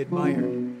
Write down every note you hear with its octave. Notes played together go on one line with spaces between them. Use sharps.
F3
C#3
B2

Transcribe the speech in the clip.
admired,